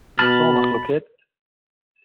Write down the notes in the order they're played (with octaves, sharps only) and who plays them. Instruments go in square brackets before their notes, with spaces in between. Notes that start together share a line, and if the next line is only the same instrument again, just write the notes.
[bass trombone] B2 [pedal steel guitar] A5 B5 F6